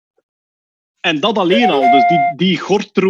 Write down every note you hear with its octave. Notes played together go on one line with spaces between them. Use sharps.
C#5
F#5
G#4
F5